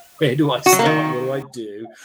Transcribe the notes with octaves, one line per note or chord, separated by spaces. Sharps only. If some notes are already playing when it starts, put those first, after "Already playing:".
F#4
F#3
A#3
D#3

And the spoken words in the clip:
where do I start? What do I do?